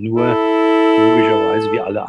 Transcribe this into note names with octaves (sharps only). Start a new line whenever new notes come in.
E4 A4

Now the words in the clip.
nur logischerweise wie alle